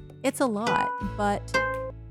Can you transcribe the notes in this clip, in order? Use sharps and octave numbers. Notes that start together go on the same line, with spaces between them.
B4
C5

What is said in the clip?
It's a lot, but